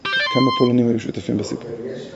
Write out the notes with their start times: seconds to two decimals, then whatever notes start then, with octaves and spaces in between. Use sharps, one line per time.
0.06 G4
0.13 C5
0.19 D5
0.26 C6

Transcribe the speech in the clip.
כמה פולנים היו שותפים בסיפור.